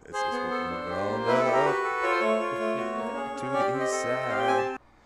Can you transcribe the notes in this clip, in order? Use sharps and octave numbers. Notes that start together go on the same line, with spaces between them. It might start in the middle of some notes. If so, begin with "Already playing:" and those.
G#4 C5
B3
A4
D4
G4
A#3
E4 B4
A4
G4
A#4
F#4 B4
A4
F4 C#5
C5
A3 C#5
F4
A3
F#4
A#3
G#4
C#4
G4 D5
C4
D#5
A4
C4
G4 F5
G5
C4 G#5
A5